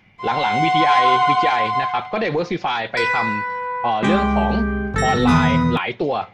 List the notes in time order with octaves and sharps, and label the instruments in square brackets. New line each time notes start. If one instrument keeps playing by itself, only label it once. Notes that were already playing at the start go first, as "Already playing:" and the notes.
[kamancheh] F#5 C6
[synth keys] B4
[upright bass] C2 D3 [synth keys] G#3 G4 G5
[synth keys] G1 A4 A#6 [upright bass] E3 G3
[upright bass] B2 B3
[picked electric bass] E2 D#3 E3 [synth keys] B4 D#6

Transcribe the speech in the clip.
หลังๆ VTI VGI นะครับก็ diversify ไปทำเรื่องของ ออนไลน์หลายตัว